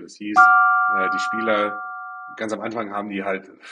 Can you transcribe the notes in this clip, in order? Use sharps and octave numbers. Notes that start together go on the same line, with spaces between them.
F#5 D6 F6